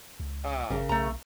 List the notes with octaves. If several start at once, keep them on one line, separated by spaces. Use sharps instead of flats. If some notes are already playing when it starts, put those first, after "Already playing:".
C#2
G#1 C#3 A#4
B1 A3 A#5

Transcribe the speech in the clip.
Um,